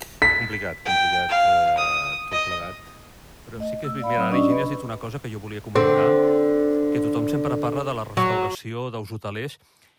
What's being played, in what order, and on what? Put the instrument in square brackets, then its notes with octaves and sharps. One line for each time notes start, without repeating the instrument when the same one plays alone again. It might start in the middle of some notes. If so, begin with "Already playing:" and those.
[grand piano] B6
[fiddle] G5
F5
D#6
D#5
[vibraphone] A3 D#5
E6
D5 F5 B5
F#3 C4 B4 D#6 E6
C#4 D4 F#4 D5 D#5 C#6
B4 D#5 B5
[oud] D3 C4
F#3